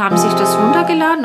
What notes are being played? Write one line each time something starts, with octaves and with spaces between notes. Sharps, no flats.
C3 F3 G#3 A4 D#5 G#5